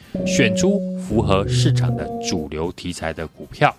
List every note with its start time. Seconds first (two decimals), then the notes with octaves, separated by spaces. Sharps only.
0.14 F#3
1.11 D2
1.45 B2
1.89 A#3